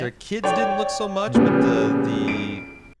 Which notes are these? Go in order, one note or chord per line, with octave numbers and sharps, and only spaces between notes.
C#5 D5 G5
A#2 C#3 F3 G3 B3
D7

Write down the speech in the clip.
Their kids didn't look so much, but the the